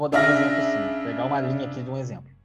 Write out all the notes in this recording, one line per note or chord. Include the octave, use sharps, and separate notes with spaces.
C#3 D4 E5 F6 A#6